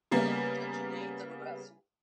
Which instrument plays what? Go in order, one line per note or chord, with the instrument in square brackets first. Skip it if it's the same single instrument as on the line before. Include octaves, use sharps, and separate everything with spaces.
[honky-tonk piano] C#3 G3 A#3 B3